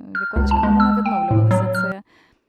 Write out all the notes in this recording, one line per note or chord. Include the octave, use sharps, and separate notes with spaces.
F6
C#2
A5
G#3
E6
G5
A2
F#3
F6